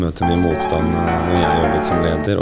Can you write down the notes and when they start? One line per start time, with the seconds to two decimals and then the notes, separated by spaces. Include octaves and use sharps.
0.22 A3 G5
0.50 F#3
0.60 G5
0.65 G#5
0.79 A2
1.07 A#1 F#5
1.35 A3 G5
1.43 G#5
1.50 G5
1.63 F#3 F5
1.91 A3 D#5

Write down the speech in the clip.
møte mye motstand eh, når jeg jobbet som leder,